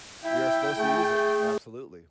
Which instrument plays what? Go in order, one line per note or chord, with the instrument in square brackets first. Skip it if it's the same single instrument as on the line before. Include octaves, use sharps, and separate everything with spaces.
[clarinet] E4 [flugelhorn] E5 [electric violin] G5
[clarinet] A3 [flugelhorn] G#4